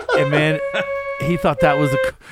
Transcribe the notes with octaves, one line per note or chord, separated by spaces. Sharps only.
C5
C#5
C#5
C5